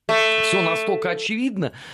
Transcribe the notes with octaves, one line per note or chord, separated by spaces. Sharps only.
A3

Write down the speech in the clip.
все настолько очевидно,